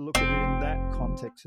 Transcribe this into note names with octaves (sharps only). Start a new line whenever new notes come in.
F1 C4